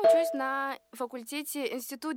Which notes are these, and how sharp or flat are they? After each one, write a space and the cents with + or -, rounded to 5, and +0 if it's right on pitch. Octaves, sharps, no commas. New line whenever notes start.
A#4 -25 E5 +5